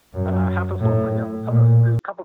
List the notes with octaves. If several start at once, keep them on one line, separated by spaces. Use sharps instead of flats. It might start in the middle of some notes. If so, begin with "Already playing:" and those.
F#2
A2
A#2